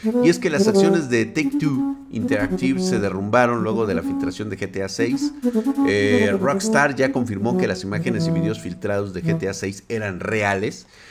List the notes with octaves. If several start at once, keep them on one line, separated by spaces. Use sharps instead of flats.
A3
B3
G3
A3
G3
C#4
D4
C#4
C#4
B3
C#4
C#4
F#3
F#3
F#3
F#3
G3
A3
B3
C#4
C#4
C#4
D4
B3
A3
C#4
C#4
C#4
B3
A3
G3
F#3
G3
A3
C#4
B3
G3
F#3
E3
F#3
E3
E3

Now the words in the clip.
Y es que las acciones de Take Two Interactive se derrumbaron luego de la filtración de GTA 6. Eh, Rockstar ya confirmó que las imágenes y videos filtrados de GTA 6 eran reales.